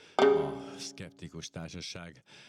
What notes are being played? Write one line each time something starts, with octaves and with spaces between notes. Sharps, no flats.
C#3 G3